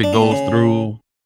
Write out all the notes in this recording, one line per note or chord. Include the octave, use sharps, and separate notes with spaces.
D4
A#3
A#2
C#3